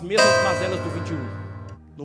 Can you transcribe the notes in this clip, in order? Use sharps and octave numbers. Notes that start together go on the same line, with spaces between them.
G2 A#2 E4 C5 D#5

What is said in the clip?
mesmas mazelas do 21. Não